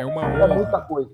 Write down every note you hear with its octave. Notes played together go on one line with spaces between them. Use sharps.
D#5
C2
F6
D5
D#5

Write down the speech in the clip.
É uma honra. É muita coisa.